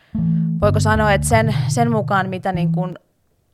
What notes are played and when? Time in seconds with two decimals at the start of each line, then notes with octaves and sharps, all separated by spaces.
0.15 E3 A3
0.62 G2 D3 B3
0.93 D2
1.32 G#2 B2 D3 D#3
2.54 E3